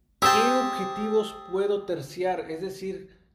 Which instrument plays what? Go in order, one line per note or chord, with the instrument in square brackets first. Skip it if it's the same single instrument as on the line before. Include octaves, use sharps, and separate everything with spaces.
[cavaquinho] G4 C5 G5 [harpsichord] G#4 A5 [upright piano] E6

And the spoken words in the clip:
qué objetivos puedo terciar, es decir,